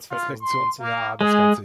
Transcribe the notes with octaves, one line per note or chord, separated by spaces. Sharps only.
F4
C6
A#3
G#3 G#4